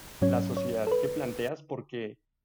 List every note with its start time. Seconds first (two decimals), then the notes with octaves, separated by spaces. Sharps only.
0.22 G#2 F#3 C#4 C#5
0.57 C#5
0.87 A4
0.92 B4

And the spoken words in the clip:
la sociedad que planteas porque